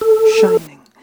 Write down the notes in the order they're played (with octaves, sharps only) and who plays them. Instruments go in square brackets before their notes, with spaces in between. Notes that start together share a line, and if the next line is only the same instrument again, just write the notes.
[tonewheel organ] A4